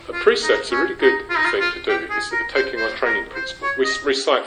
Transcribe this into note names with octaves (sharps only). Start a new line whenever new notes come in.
F4
D#4
C#4
D#4
F4
D#4
F4
F4
G4
G#4
A#4
C5
C5
A#4
C5
C#5
D#5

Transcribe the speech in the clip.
a precept's a really good thing to do. It's taking our training principle. We recite